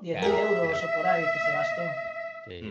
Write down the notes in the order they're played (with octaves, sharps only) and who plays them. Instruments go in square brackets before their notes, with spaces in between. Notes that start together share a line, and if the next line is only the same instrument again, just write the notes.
[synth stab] G4 G#4 A#4 [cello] E5